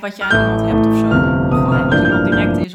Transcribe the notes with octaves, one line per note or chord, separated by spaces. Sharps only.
F6
A1 A2 A3 G6
A1 A2 A3
G1 F2 C3 F6
G1 F2 C3 D#6
F6
A1 G2 F3 A#3 D4 G6
G6
F6
A1 G2 F3 A#3 D4 G6